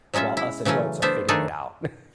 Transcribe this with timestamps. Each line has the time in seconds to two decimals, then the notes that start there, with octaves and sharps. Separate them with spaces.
0.14 F#3 G#3 C#4 F4 E5
0.37 E4
0.65 C#3 E3 F#3 A3 C#4
1.02 A3 B3 D4 C5 E5
1.28 D#3 A3 D4 D#4 G#4 A4